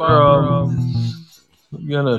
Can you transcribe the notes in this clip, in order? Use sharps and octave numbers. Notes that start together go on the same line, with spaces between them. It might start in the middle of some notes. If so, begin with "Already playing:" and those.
B2
B2 D#3
D#3
B2 E3
B2
B2
A#2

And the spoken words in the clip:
um, gonna